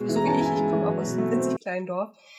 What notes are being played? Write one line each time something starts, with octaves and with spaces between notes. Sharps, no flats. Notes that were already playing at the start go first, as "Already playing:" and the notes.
Already playing: B2 G#3
E3
A#5
C#4 A5
E4 G#5
G#3
E3
F#3
B2
A3
C4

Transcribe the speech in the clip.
so wie ich, ich komme auch aus einem winzig kleinen Dorf,